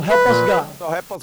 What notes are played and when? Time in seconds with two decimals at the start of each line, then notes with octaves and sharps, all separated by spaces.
0.10 B4
0.27 A#2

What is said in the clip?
help us God. So help us